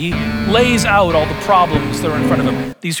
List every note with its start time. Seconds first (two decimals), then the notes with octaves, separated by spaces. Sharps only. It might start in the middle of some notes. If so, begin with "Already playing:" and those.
0.12 G#1 D#2 D3 A3
1.10 C3 G3 G#3
1.73 D#1 A2 D4
2.13 C#3 B3 C4